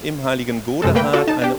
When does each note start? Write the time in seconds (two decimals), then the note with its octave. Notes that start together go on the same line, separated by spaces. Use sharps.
0.82 F#2 C3 G#3 A4
0.95 A3 A#3 B4 G5
1.13 F4 F#4 A4 D5
1.28 D#4 A5
1.42 D4 G4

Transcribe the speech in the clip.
im heiligen Godehard eine